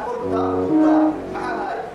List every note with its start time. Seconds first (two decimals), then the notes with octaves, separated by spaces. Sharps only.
0.23 F#2
0.68 D3 D#4
1.10 F#1